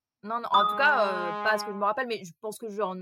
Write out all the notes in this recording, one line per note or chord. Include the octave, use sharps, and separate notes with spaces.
G#3 D#6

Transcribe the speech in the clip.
Non, non. En tout cas, euh, pas ce que je me rappelle, mais je pense que j'en